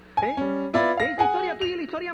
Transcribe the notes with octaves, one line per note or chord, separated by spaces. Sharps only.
G#5
G3 C#4
B3 E4 F4 D5 B5
F5 A#6
G#4 F#5 G#5
F7